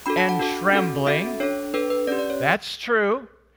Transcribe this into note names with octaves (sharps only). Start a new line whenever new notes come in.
D4 F#4 A4 B5
A5
F#5
D4 F#4 A4
C#4 F#4 A4
C#4 F#4 A4 E5
D4 A4 C#5
D4 A4 B4
B4
C#4 G4 D5
D5
C#5